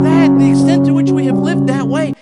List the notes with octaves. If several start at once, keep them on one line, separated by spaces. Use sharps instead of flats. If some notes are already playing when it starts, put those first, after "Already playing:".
Already playing: C#3 F#3 C#4
C#3
C#3
C#4
C#3
F#4
G3
C#3
C#3